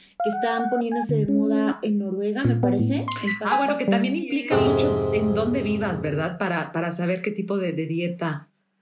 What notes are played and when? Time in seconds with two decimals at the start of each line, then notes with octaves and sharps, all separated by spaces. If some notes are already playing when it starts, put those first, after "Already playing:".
0.20 F5
0.33 F#5
0.59 F#5
0.92 G#5
1.09 D3
1.28 C#4
2.45 A#2
2.63 B3
2.79 A2
3.08 C6
3.28 B6
3.52 G#5
3.68 D5
3.88 G3
4.51 F2 G#2 C3 G#3 C4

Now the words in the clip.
que estaban poniéndose de moda en Noruega, me parece. Ah, bueno, que también implica sí. mucho en dónde vivas, ¿verdad? Para, para saber qué tipo de, de dieta